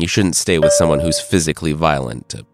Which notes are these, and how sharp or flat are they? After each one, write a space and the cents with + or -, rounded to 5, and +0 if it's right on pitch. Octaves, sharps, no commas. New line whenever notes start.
D5 -10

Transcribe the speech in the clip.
You shouldn't stay with someone who's physically violent